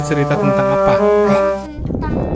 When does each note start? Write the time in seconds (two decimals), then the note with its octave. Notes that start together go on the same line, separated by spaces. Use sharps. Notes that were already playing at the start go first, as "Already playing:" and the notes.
Already playing: D3
0.35 G#3
0.43 G3
0.98 G#3
1.26 G3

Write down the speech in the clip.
cerita tentang apa? Mau tentang